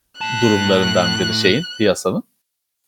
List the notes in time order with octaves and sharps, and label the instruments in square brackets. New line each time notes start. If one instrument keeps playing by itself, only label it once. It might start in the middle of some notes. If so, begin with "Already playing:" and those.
[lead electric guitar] A2 A5 [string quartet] F#6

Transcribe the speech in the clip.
durumlarından biri şeyin, piyasanın.